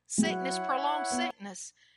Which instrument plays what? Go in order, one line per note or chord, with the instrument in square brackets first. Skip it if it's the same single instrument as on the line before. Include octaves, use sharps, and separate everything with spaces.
[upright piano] G#3
[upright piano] F#3 [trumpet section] E4 C#5 F#5
[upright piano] B3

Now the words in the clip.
Sickness, prolonged sickness.